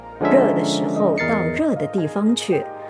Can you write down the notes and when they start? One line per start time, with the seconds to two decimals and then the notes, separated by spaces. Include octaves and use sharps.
0.21 D3 F3 G#3 C#4 D4 E5
1.18 E2 A#4 A6 C7 C#7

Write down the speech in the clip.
：“热的时候到热的地方去，